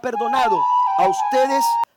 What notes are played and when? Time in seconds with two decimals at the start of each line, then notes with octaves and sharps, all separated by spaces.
0.14 G#5
0.36 A5
0.56 B5
0.87 G5
1.18 A5
1.22 G#5
1.49 A#5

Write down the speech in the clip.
perdonado a ustedes